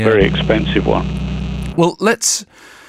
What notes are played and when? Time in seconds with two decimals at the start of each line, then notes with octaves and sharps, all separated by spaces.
0.20 B1 D#3 F#3 G3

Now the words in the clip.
a very expensive one. Well, let's